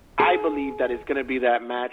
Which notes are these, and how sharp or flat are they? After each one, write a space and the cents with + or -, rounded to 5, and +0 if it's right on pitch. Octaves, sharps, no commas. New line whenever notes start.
G#4 +35